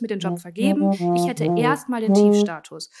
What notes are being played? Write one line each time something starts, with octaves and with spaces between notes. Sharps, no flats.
F3
G3
G3
F3
D#3
F3
D#3
G3
G#3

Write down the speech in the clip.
mir den Job vergeben. Ich hätte erstmal den Tiefstatus.